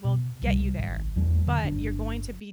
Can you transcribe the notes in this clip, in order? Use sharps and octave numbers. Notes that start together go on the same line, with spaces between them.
B2
C2 G3
G#1
E2 F#3 A3
D3
G1 D4